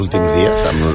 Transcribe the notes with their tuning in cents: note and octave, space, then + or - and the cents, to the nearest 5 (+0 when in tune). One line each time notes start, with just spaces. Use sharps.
A3 -35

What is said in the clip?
últims dies amb,